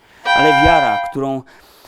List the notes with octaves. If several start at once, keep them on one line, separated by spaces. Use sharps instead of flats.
F5 G5 B5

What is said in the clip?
Ale wiara, którą